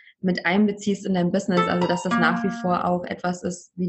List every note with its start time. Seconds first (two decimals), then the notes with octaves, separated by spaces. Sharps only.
1.57 A4
1.81 A#5
2.11 A#3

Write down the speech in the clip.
mit einbeziehst in dein Business, also dass das nach wie vor auch etwas ist, wie